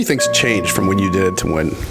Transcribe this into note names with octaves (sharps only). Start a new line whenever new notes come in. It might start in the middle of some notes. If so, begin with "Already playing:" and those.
A#2 F3 D5 C#6